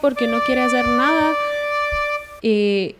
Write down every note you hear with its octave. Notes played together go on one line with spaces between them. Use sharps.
D5 D6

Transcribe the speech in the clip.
porque no quiere hacer nada. Eh,